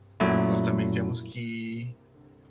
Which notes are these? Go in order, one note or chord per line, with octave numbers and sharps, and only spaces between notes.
F#2 A#2 F#3 A3 E4